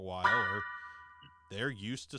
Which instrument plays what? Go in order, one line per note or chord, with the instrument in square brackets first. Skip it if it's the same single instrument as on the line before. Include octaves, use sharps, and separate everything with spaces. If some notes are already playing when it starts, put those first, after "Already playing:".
[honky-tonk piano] B5 D6 F6 F#6 A6 A#6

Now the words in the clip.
while are they're used to